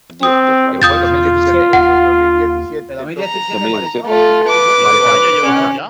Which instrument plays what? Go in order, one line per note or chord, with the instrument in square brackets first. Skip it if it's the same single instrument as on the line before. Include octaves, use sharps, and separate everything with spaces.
[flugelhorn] C4 [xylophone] D#6
[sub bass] E2 [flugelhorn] F4 [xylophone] D#6 G6 A6
[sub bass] D#2 [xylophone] F#5
[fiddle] A#5
A3 F4
B4 D6
C#4